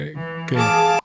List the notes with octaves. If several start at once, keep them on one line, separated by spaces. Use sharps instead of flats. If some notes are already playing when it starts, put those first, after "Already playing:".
E3
G#4 F5 A5 D6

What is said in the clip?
que,